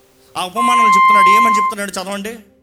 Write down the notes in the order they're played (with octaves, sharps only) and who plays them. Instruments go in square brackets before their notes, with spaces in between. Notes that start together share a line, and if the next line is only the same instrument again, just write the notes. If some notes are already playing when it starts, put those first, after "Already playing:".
[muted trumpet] C6